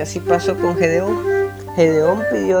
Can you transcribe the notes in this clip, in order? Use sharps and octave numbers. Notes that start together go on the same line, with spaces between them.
G4
G4
F4
G4
G4
F4
G4
A#4
C5
D5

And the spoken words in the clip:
así pasó con Gedeón. Gedeón pidió